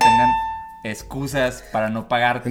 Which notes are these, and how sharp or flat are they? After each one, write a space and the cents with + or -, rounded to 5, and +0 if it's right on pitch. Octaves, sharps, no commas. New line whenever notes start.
A5 +20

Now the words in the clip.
tengan excusas para no pagarte.